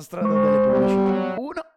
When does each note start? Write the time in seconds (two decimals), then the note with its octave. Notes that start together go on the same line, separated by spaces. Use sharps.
0.21 G#3 C5 C#6
0.69 G3 B3
1.03 F#3